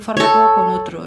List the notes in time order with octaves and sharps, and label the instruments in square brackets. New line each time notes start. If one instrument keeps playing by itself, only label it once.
[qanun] A4 C#5